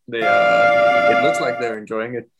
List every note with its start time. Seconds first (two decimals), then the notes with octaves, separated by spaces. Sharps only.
0.22 D5 F5